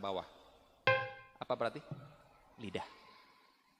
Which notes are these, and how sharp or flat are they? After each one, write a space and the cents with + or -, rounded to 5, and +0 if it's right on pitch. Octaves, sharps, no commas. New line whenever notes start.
C5 +0 G#5 -45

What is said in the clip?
bawah. Apa berarti? Lidah.